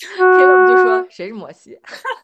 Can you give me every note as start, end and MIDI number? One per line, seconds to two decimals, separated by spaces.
0.18 1.00 66